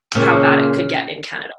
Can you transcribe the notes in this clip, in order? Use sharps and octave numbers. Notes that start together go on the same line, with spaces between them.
A#2 C#3 C#4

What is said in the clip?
yeah. how bad it could get in Canada.